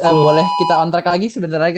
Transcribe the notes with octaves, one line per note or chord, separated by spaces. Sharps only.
G#5 B5